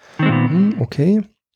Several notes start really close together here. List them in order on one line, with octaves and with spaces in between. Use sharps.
D#3 C4 G#3 A#2 B3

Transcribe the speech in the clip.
Hm, okay,